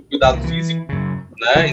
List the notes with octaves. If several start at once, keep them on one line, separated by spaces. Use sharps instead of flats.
C2 A#2 E3
D#3
E3
F#2 C#3
D3 F3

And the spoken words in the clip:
o cuidado físico. Né?